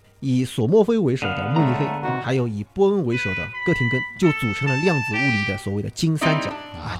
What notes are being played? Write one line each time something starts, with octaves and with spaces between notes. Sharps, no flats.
D3 B3 F5
G#3 A3 C#4 A#5
C3 D#3 E3 F#4
B4
B5
A4
A5
G4
G3 A#3 C4 D#4 E4 D5
D4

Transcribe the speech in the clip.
以索莫菲为首的慕尼黑，还有以波恩为首的哥廷根，就组成了量子物理的所谓的金三角啊。